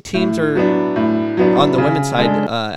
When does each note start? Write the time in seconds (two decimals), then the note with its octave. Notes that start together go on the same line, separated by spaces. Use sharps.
0.14 A2
0.55 F#3 B3 D4
0.96 A2
1.37 F#3 B3 D4
1.78 C#3
2.18 G#3 D4 A4